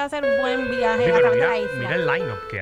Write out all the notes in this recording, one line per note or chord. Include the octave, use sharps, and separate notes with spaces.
C#5
B4
C5
B4
C5
B4
B4
B4
C5
B4
A4